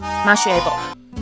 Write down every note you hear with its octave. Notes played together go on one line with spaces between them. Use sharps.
D#4 G#5
F#5 A#5 D6
G#3 F4 B4
A5 C6
D3 F3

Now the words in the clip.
Mashable。